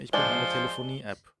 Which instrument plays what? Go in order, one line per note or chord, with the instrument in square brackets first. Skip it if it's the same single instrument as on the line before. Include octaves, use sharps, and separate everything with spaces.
[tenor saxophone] F3 [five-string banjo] G#3 D4 [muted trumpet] C5 [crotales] G7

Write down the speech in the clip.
Ich bin eine mhm. Telefonie-App.